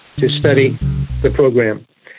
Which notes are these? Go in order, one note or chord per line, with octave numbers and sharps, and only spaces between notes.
D3
A#2 D#3
C2 C#3 F#3
B1